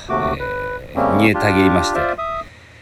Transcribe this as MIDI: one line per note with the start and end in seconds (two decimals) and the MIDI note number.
0.09 0.33 39
0.09 0.33 48
0.09 0.33 57
0.09 0.33 66
0.09 0.33 86
0.40 0.76 71
0.96 1.27 49
0.96 1.27 55
0.96 1.27 57
0.96 1.27 58
0.96 1.27 60
0.96 1.27 61
1.34 1.94 62
1.34 1.94 65
1.34 1.94 67
1.95 2.12 65
1.95 2.12 72
1.95 2.12 74
1.95 2.12 76
2.18 2.40 76
2.18 2.40 87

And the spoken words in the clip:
えー、煮えたぎりまして、